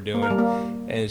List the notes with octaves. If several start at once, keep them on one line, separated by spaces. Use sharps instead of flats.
A#3
A#4
G3
A#3